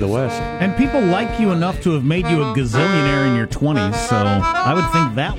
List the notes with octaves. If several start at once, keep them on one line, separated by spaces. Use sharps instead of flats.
A#3
A#3
A3
C3 E3 G3
G#3
A#3
B3
C4
E4
F4
F#4
E4
E4